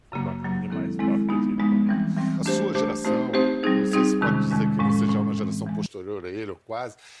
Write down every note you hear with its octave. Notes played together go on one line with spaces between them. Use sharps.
F#2 C#3 F#3 A#3
F#2 C#3 F#3 A#3
D#3 G#3 C4 E4 A4
D#3 G#3 C4 E4 A4
F3 G#3 B3 D#4
F3 G#3 B3 D#4
E3 G3 C4
E3 G3 C4
A3 D4 G4 C5
A3 D4 G4 C5
A3 C4 D#4 G4 C5
A3 C4 D#4 G4 C5
G3 C4 D#4 G#4
G3 C4 D#4 G#4
F2 C3 D#3 G#3 C#4
F2 C3 D#3 G#3 C#4
A2 F3 G#3 C#4
A2 F3 G#3 C#4
E3 G#3 C4
E3 G#3